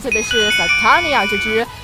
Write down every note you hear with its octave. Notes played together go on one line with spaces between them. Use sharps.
D#7
F#6 F#7
C#7
D6 D7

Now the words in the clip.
特别是萨塔尼亚这只